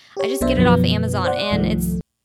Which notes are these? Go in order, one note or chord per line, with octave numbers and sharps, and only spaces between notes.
G4 C#5
B1 B2 D4 C5 E5
F#2 B2 D3 F3 B3
C5 D5 F#5
C2 G2 D#3 F3 A3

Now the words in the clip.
I just get it off Amazon and it's